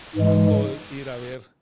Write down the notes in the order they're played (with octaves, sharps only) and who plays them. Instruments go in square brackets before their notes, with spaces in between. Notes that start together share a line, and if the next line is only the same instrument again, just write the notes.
[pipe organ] G#2 E3 G#3